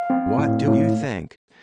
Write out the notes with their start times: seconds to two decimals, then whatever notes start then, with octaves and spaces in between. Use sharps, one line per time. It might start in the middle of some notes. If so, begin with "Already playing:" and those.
Already playing: F5
0.10 C4
0.38 A2
0.68 A2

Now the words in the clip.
What do you think?